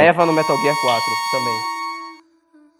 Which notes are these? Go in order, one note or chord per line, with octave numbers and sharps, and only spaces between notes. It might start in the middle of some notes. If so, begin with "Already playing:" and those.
A#5 C#6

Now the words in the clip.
Eva no Metal Gear 4 também.